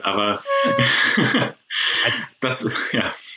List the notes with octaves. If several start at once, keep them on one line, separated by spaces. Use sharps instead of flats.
C#5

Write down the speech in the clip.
Aber das, ja.